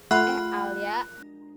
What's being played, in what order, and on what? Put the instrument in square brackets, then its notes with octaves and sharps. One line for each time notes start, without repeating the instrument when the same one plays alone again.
[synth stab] A3 [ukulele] F4 [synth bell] F#5 B5 [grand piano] F#6